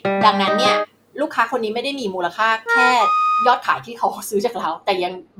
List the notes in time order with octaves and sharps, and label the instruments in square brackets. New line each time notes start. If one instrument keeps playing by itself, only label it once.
[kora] G3
G4
D#4
G#4
[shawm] A#4
D#6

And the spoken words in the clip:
ดังนั้นเนี่ยลูกค้าคนนี้ไม่ได้มีมูลค่าแค่ยอดขายที่เขาซื้อจากเรา แต่ยัง